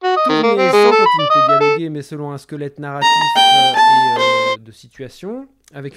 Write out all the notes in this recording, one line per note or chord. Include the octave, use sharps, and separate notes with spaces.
F#4
D#5
D#3
A#3
C4
G#3
A4
B5
D5
D#5
E5
A4
A#5
G5
A5
C5